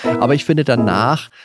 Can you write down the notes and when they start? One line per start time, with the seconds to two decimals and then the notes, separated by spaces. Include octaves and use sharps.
0.04 B3 E4 A#4 E5
0.76 A#2 A#3 E4 G#4 D#5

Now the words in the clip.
Aber ich finde, danach